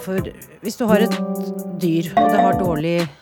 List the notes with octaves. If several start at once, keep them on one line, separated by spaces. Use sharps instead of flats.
F#3 G3 G4
A3 D4 D5 F5
B3 F5